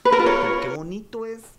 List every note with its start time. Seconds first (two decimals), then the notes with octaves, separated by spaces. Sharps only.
0.05 B4
0.12 A#4
0.19 F4
0.26 C#5